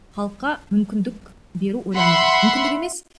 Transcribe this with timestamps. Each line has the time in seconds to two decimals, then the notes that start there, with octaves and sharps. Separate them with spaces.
1.95 E5 F#5 B5 C6